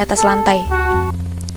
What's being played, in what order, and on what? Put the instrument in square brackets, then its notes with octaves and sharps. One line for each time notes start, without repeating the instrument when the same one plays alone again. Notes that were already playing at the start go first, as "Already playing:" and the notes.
[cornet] A4 [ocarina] A5
[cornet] F#4